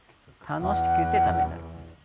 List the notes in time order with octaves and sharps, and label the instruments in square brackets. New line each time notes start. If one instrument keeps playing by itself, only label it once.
[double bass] E2 [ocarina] F#5